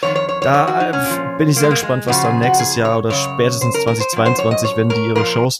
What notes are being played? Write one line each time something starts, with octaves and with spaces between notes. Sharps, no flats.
F2 D#3 C#5
C#5
C#5
C#5
C#5
F#4
D#4
C#4
A#2 F3
A#3
G#3
A#3
G#3
F2 C#3 F3 F#4
G#4
F#4
G#4
C#5
F#2 C#3 C#5
C5
A#4
A#4
C5
F#2 F3
C5
C#5
D#5
C#5
A#4
A#2 F3 A#4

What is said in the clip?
Da äh, bin ich sehr gespannt, was dann nächstes Jahr oder spätestens 2022, wenn die ihre Shows